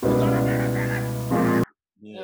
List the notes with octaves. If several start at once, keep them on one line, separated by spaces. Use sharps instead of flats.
C#2 B2 G3 B3 E4
A#2 F3 G#3 C4 F4